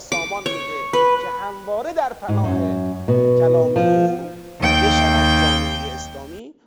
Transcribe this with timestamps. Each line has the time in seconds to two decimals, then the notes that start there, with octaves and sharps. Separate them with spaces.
0.12 D6
0.46 C#5
0.93 B4
2.28 G#2
2.44 F#2
3.08 B2
3.76 F3
4.61 D#2 G5